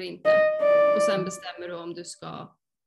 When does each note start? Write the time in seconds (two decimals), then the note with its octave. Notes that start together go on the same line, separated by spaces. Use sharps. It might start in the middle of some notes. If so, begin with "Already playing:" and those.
0.25 D#5
0.62 D5